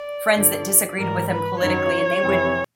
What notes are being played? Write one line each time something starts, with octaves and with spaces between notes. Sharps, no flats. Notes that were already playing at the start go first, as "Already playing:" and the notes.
Already playing: D5
G2 D3 F3
G#2 E3 G3 A#4
B4
F#2 D#3 F#3 C#5
F2 C3 E3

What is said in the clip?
friends that disagreed with him politically and they would